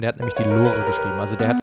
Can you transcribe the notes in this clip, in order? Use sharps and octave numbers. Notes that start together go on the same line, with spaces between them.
B4
C#5
A#4
B4
A#4
G4
A#4
B3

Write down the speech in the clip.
der hat nämlich die Lore geschrieben. Also der hat